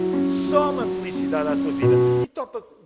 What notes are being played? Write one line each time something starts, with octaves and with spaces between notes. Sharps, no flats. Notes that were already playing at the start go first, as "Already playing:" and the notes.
Already playing: F#3 E4
C#4
F#3
F#3
C#4
C#4
B2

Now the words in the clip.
soma felicidade à tua vida. E topa,